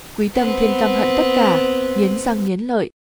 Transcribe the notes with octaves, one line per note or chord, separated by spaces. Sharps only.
B3 C4